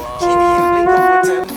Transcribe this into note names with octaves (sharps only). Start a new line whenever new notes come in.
F4
F#4